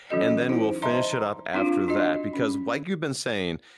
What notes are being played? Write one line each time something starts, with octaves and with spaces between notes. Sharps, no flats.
E3 F#3 C#4 F#4 A4 D#5
D#4 E4 C5
C5 D#5 E5 A5 A#5 C6
C4 D4 D#4 F4 F5
D4 F#4 D#5
C#4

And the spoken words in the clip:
and then we'll finish it up after that because like you've been saying,